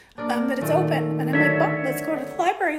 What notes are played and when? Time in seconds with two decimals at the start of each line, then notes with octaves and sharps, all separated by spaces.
0.18 A#3 D4 A#4 D5
0.61 A#2 D#3 A3 A4
1.33 D3 F#3 A4 C#5 E5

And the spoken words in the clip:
um, that it's open. And I'm like, well, let's go to the library.